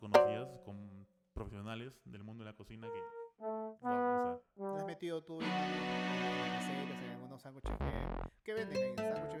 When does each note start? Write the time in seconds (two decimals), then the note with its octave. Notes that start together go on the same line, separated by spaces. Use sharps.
0.14 F#3 C5 D5
2.84 A#4
3.40 A3
3.83 B3
4.58 G3
5.40 F#3 B3 D4 D#4 F#4
7.64 G#1
7.80 C#2
7.93 F1
8.57 G3
8.75 C5
8.98 A3
9.16 D2